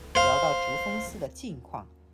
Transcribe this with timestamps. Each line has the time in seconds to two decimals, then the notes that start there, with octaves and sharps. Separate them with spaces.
0.15 C5 F5